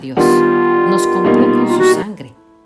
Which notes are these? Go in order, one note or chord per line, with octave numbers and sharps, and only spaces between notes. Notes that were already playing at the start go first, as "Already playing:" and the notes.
D#3 G3 B3 D4 F4
B2 G3 A#3 D#4
F4
F#4